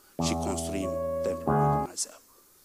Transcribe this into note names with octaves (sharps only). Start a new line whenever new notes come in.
E2
C#5
D2 G#4